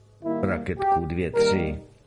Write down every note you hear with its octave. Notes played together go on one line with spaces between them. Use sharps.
D#3 G3 A#3 E4
G4
D#3 G3 A#3 A#4